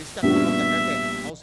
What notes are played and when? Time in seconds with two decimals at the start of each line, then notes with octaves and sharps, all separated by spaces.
0.22 A#2 G3 B3 D4 F#4 E5